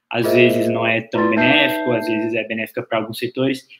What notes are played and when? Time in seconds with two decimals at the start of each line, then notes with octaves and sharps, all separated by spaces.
0.24 F4 G#4 A#4 C5 D#5 E5
1.14 E4 F4 B4 D5 C6 A6
1.36 D#4 B4 E5 A5 G6 C7